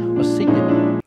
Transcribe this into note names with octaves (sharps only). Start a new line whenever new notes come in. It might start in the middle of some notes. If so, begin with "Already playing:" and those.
Already playing: A#2 F3 G#3
D4
D4
A#2 F3 G#3 C#4 D#4
D4 E4